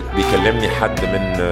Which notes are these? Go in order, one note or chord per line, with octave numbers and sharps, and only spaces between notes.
G4
A4
C#5
E5